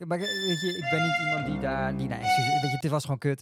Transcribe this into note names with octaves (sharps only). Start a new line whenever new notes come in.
A6
F5
C2
F#5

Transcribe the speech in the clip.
Maar weet je, ik ben niet iemand die daar... Die, nou, excuus, weet je, het was gewoon kut.